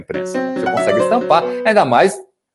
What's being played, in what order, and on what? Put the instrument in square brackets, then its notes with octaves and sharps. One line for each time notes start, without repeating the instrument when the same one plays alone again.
[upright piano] F#3
C4
F#3
F#5
F#3 E5
D5
F#3 C5
F#3
B3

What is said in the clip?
imprensa. Né? Você consegue estampar, ainda mais